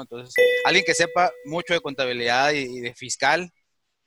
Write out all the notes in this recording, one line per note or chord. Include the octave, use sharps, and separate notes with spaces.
B4 B6